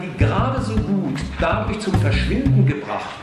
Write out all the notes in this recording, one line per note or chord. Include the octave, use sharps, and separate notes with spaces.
A2
A#2
G#2
D3
C#2
G#3
G#2
G#3
G#2
B1
C3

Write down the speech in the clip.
die gerade so gut dadurch zum Verschwinden gebracht